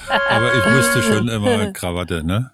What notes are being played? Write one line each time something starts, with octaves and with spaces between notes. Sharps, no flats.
C#5 C6 F6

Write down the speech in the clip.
aber ich musste schon immer Krawatte, ne?